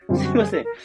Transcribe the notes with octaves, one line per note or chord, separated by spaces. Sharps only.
F#2 D3 G3 C4 F4
G4
F#4
G#4
A4
A#4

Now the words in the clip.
すいません。